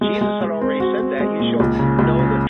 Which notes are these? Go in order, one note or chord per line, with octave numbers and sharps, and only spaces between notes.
G#3
G#3
G#3
C4
F#4
C4
G#3
A#2
C#2
C#3
C#2
C#3